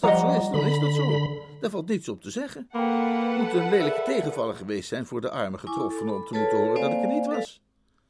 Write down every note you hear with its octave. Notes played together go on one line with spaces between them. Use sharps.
F3 G3 D#5 F#5 A#5
D3 B5
A#3 A4 B4 F#5 G5 B5
G#4 A#4 D5 E5
E4 G#5 C#6 D6
A4
B5
F4 G#4 A4 B4 C#5 A5
A#3 C4 C5 D5 F5 G#5
A4 B4 F5